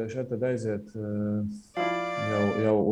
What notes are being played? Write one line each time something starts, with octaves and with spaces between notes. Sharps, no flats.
F3 E4 D5 F5